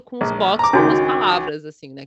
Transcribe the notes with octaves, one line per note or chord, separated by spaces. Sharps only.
A#1
A#5 D6
C#2 D#3 D4 F#4 G#5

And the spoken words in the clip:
com os boxes com umas palavras, assim, né?